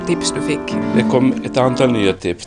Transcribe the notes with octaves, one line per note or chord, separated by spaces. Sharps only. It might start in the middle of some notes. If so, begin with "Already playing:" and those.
Already playing: E2 F3 F4 G4
D4
E4
D4
A2 F3 D4
A#3
A3
A#3
E2 E3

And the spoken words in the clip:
tips du fick? Det kom ett antal nya tips.